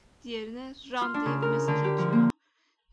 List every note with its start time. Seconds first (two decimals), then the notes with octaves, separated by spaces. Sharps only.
1.01 F4
1.14 D4
1.26 C#3
1.42 A#4
1.68 D3
1.84 G4
1.98 F3
2.12 A#3